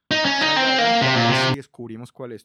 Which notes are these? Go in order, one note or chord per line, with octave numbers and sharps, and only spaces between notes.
D#4
C#4
D#4
C4
A#3
C3
A#2
C3